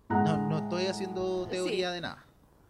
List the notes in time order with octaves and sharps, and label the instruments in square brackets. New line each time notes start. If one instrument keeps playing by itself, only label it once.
[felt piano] A2 G#3 F#5 A#5 F#6